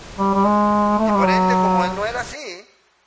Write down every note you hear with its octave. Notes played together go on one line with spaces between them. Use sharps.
G3
G3
G#3
A3
G#3
G3
F#3